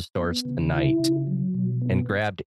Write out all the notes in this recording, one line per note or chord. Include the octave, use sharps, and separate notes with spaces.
B3
C#3
E4
C#3
F#3
B2
B3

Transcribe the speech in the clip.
stores tonight and grabbed